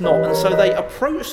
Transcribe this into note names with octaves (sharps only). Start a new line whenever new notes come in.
E3 G3 C#4 B4 D#5
A#4 C#5
B4 D#5